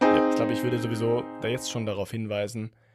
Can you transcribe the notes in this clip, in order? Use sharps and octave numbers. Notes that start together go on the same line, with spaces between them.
C4 D#4 G#4